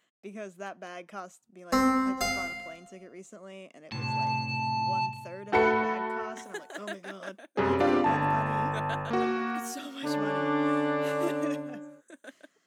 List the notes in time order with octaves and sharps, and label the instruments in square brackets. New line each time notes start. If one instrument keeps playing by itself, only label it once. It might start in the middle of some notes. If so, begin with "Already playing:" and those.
[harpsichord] C4
F5
[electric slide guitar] A2 C3 [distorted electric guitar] A5
[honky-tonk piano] A3 F#4 A4 B5 C#7
[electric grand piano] F#2 C3 G3 C4 G#4
C4 D4 F4 G4 D5 F5
G1 A5
A#3 F#4
[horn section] D3 C#4 D4